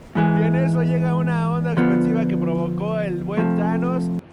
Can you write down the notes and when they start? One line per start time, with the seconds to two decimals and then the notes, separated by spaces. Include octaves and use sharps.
0.15 G#2 E3 G#3
1.77 D3 F3 B3 F4
3.37 C3 F3 A3